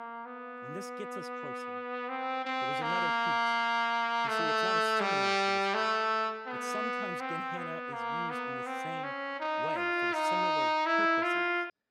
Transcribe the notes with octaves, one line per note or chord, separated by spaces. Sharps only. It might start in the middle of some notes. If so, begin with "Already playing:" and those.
Already playing: A#3
B3
C4
C4
A#3
A3
G3
A3
B3
C4
B3
A#3
B3
C4
C#4
D#4
F4
D#4
E4
F4